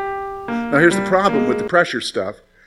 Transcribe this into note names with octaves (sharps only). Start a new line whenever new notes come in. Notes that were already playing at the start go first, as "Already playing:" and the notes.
Already playing: G4
A#3
G3
A#3
G#3